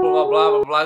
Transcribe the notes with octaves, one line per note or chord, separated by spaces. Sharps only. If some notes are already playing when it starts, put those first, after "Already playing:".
Already playing: F#4
G#4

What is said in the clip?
blá blá blá blá blá